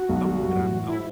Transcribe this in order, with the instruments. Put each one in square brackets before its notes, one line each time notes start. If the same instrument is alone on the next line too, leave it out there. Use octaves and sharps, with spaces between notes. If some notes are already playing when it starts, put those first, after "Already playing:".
Already playing: [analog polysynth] F#4
[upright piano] B1
G3
F#2
A2
E3
[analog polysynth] E4